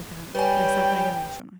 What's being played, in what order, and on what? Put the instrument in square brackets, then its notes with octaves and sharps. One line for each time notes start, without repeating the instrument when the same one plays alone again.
[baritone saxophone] G3 [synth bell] B4 G#5 [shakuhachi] C#5 [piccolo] G5